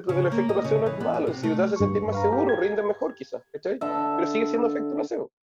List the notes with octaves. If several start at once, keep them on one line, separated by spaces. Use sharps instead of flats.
C#3
A#3
D#5
C#3
E3
B3
F#4
C3
A3
G2 C#6
B4 F5 A#5
G4 A4
G#6
D3 E5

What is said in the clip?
el, efecto placebo no es malo, si te hace sentir más seguro, rinde mejor quizás, ¿cachai? Pero sigue siendo efecto placebo.